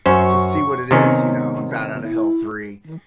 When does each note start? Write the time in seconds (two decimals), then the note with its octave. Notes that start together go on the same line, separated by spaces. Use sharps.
0.06 F#2 C#4 C5 C#6
0.91 C3 D#3 B3 C#4
2.05 E4